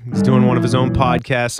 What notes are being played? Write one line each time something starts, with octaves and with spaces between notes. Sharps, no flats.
D3 G3 D#4 F4 A4
G#3 A3 B4
F3 E4
A#2 E3 F#3
E2 E3 F5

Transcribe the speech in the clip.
He's doing one of his own podcasts.